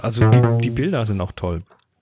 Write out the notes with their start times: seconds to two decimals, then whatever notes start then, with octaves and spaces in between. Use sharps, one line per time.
0.21 A2
0.32 B2
0.43 A#2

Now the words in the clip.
Also die, die Bilder sind auch toll.